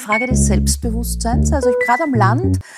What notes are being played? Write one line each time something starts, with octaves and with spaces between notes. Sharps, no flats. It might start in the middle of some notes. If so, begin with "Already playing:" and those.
C#7
C#2
A#1
D2
B4
B6
A#2
F#2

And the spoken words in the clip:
Frage des Selbstbewusstseins? Also gerade am Land